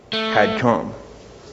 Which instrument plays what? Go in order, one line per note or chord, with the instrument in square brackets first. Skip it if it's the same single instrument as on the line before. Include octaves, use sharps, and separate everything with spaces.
[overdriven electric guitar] A3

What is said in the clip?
had come.